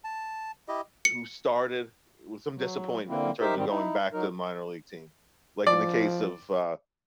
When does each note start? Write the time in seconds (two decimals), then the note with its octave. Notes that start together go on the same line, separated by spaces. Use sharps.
0.04 A5
0.68 E4 G4 D#5
1.05 C#7
2.57 F#3
3.09 D3 A#3 C4 E4
3.41 D#4 G4 A#4 C5 E5
3.55 G#2 D#3 G3 C4
3.69 D#4 E4
4.13 F#3 D#4 A#4
5.67 F3 D5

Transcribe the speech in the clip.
who started with some disappointment in terms of going back to the minor league team. Like in the case of uh,